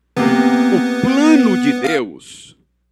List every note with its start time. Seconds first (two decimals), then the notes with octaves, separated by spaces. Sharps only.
0.17 C3 A#3 B3
1.84 F5